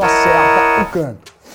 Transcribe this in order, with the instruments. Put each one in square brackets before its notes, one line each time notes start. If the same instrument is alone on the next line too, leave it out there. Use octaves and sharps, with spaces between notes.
[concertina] E4 A#4 C#5 D#5 F#5 A5